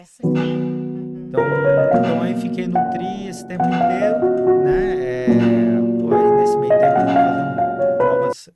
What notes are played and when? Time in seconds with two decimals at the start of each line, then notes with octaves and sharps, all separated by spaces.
0.23 D#3 F#3 B3
1.37 A#4
1.51 B4
1.64 C#5
1.77 D#5
1.91 B2 F#3 A#3 F5
2.75 F#5
3.59 F3 B3 F#5
3.81 F5
4.02 D#5
4.22 F#4
4.47 F#4
5.27 A#2 F#3 A#3
6.11 G#4
6.70 D#5
6.83 F5
6.96 A#2 F#3 C#4 F#5
7.16 F5
7.58 F5
7.79 C#5
8.00 B4